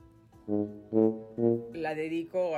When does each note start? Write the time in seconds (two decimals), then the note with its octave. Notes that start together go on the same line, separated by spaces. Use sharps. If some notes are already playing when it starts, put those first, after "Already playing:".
0.48 G#2
0.93 A2
1.38 A#2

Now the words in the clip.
la dedico